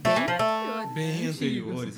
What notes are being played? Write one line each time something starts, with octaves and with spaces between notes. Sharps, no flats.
A3
E3
F3
A3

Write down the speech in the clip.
bem anteriores. Bem né? anteriores.